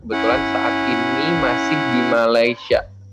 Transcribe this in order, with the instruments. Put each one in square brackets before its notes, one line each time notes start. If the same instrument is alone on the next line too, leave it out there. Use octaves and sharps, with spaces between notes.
[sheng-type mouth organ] C#4 E4 F#5